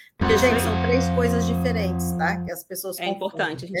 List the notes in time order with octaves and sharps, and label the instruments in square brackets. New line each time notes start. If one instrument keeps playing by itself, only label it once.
[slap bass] F2 [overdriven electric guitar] F3 F#5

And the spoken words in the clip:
Porque, Isso gente, aí. são três coisas diferentes, tá? Que as pessoas É importante a né?